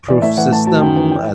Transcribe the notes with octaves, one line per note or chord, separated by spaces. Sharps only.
E3 D5
A2 E5
E3 F#5
A2 A5
F#3 A5
F#2 G5
E3
G5